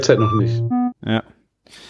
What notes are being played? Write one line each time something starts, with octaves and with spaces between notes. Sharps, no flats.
D6
A#2
B3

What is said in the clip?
Zeit noch nicht. Ja.